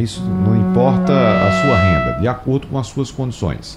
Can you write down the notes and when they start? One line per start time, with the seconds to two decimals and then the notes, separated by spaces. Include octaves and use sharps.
0.16 F#3
1.06 E5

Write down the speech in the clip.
Isso não importa a sua renda, de acordo com as suas condições.